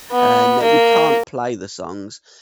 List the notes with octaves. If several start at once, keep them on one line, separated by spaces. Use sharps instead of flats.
B3
A#3